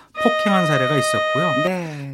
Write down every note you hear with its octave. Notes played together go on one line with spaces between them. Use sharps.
D#5